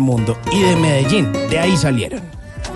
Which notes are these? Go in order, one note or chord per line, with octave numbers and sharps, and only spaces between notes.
A#2 A#4
A#4
B4
A#2 A#4
B4
C#4 D#5
C#5
C#4
B4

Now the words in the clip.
mundo y de Medellín, de ahí salieron.